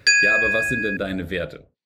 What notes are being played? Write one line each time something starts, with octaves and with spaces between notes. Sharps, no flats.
G#6 D#7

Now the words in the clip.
ja, aber was sind denn deine Werte?